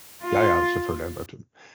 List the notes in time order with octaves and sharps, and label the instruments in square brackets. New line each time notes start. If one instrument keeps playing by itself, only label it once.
[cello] F4